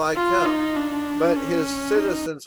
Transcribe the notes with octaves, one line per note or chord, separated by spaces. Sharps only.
F4
D#4
D4
C#4
D#4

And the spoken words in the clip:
I come. But his citizens